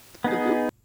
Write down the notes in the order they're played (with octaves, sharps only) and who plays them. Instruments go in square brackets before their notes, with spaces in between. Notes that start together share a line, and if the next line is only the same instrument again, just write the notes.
[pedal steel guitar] B3 D#4 G#4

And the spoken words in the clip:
Itu.